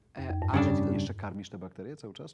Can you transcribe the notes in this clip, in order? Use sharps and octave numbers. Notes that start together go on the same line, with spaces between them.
F2
F2
G2
C#3 G3 D4